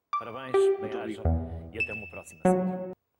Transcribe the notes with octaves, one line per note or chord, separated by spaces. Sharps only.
D6
G4
E2
E7
F#3